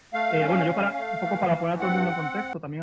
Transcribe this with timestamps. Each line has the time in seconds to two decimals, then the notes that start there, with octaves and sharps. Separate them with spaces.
0.13 A3 F5
0.41 C#4
0.69 A3
0.97 A3
1.25 E3
1.51 G2
1.80 C4 F#5
2.06 C4